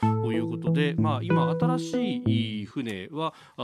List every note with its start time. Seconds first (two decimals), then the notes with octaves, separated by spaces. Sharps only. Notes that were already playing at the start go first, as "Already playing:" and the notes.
0.03 A2 A4
0.34 E3
0.67 E3
0.98 A2
1.30 E3 B4
1.62 E3
1.94 B3
2.26 A2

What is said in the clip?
ということで、まあ、今新しい船は